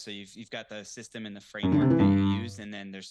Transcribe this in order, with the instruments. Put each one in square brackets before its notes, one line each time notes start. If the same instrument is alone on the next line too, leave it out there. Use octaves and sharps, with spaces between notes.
[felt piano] F#2
D3
C3
E3
G2